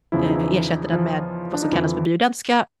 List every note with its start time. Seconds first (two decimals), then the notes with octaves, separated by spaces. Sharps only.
0.12 E2 C#3 F3 E4
0.24 D#4
0.36 E3 E4
0.92 F3 F4
1.54 D4
1.63 D#4
1.72 F2 D3 E3 F3 E4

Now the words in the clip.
eh, ersätter den med vad som kallas för bioidentiska